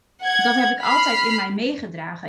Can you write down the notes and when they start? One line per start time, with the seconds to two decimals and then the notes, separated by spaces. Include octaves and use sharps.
0.23 F#5 G#6
0.83 B5 F6 C7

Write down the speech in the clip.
dat heb ik altijd in mij meegedragen.